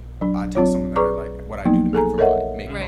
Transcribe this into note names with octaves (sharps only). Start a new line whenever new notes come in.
F#3 D4
F#3 C4 F4 C#5
G#4 B4 D5 A#5 C#6 D6
F3 F#3 A#3 B3 D#4
G#4 A4 G#5 A#5
A4 A#4 C#5 D#5 E5 F#5